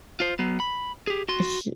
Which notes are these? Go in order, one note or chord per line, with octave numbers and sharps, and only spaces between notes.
F4 C5
F#3 B3
B5
G4 G#4
F#4 C6